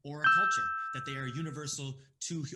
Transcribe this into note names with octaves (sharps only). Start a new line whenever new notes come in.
E6 G6